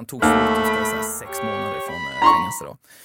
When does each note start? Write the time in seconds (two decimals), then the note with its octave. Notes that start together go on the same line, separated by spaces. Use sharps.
0.22 D#2 A3 B5
1.29 G4 C#5
1.90 B5
2.22 A#5 C6 C#6